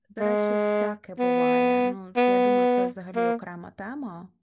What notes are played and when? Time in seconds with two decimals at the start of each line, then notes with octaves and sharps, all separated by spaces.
0.20 G#3
1.19 B3
2.17 B3
3.15 A#3